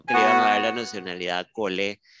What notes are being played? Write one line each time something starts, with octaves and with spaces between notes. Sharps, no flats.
G#5
B3 F#4 F#5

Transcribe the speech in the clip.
que le iban a dar la nacionalidad a Cole.